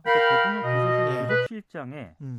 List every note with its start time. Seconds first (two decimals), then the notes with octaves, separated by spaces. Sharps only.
0.06 A#4 F5 G5 B5
0.64 B2 D#5
1.29 B4